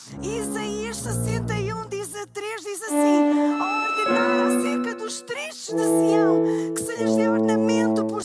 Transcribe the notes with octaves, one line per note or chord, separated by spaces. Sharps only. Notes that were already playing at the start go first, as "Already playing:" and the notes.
C#2
A#1
D4
E6
B3 F4 C#5
E3 A4
A2